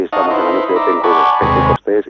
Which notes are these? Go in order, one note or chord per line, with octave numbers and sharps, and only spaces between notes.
D#4 C#5 D#5 F5 F#5 A5
D#4 E4 B4 C5
D5 E5 A#5
D5 F#5 G#5 A5 B5 C#6
D#2 C3 G#3 G#4 B4 C#6